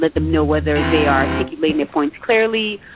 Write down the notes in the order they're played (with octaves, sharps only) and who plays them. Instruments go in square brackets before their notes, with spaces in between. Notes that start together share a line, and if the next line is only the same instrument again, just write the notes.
[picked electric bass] E2 D#3
[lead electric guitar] C3 E3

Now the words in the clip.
let them know whether they are articulating their points clearly